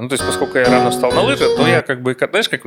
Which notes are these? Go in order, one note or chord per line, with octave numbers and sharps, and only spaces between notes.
F#2 D#4
C#3 F#3 B3 D#4
B1 B4
A#4
B2 A#3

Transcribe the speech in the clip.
Ну, то есть, поскольку я рано встал на лыжи, то я как бы, знаешь, как